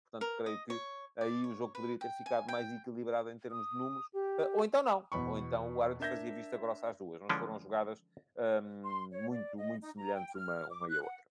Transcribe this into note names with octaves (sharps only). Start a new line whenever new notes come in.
A#4
D#5
C#5
D5
C#5
B4
G5
G#5
G5
D#6
G4
E2 B2 B5 C#6
D4 A#4 E5 G6 G#6 A#6
D3 E3 F3 G#3 C#4 D4
C6
C#5
D5
D#5
D#4
A#5
G5
F6
D6
F#6
F#5